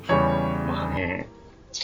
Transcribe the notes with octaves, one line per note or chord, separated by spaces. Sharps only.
E2 C#3 E3 G3 C#5